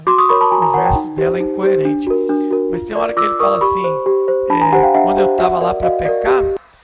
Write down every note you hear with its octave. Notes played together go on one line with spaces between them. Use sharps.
F#4 C6 D6
C#6 D#6
A#4 C#5 B5 C#6
A5 B5
F#4 G#5 A#5
G#5 A#5
A#4 C#5 F#5 G#5
G5 A5
D#4
G4 C5
D#4
G4 C5
D4
F#4 A#4
D4
F#4 A#4
F4
A#4 D5
F4 D6 E6
A#4 D5 C#6 D#6
G4 B5 C#6
C5
G4
C5
D4 A5 B5
G#5 A#5
G4 C5 F#5 G#5
F5 G5
D4 E5 F#5
G4 C5
F#4 E5 F#5
A#4 D5
F#4 D#5 F5
A#4 D5
G4